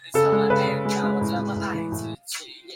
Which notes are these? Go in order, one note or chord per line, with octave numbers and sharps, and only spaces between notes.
C#3 A4
G#3
C#3 B4
C#3
G#3
G#3
A2
G#3
A2
E3
A2